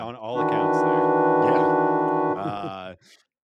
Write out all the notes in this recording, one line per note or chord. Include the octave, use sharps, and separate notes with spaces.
D#3 E3 D4 F#4 B4